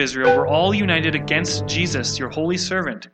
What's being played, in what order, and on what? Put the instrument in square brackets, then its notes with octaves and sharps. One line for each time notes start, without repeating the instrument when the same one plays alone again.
[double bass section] G1 G#2 D3 [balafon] B4 G5